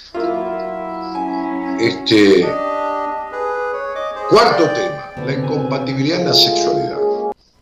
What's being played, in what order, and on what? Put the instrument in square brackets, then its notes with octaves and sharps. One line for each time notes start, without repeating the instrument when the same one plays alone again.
[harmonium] F#3 E4 E5 [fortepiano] A#3 F4
[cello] C#4 [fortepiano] G#5
[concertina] D4 G4 D#5
G#4 B4
C#5
D#5 D6
G#4 C5
D5 G5
[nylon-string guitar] B2 D4 [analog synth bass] D3 [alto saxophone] C4
[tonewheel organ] C#3 G#5
[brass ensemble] G#3 A3 F4 F#4 G#4
G#3 A#3 C#4 G#4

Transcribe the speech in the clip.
Este, cuarto tema, la incompatibilidad en la sexualidad.